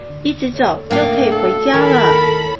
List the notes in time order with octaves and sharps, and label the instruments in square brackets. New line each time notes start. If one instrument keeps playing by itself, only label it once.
[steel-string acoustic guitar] A2 D4 F5 [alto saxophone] A#3
[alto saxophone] A4
[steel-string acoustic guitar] D#3 [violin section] A4 B5 [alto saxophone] A#4